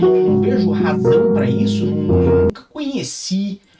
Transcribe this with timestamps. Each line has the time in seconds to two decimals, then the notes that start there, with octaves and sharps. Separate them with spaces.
0.01 F#3 F#4
0.27 G#2
0.54 G#2
0.80 F#3
1.04 F#3 A#4
1.30 G#2
1.57 G#2
1.82 F#3
2.08 F2 A#4
2.26 A#4